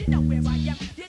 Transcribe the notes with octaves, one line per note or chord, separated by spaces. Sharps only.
D#2